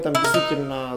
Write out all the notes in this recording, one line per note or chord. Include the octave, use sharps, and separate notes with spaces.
E4
A#4
D#4